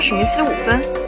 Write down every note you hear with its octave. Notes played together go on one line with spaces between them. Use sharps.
C#5 F5 D6
F#4 B4 C5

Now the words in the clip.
史密斯五分。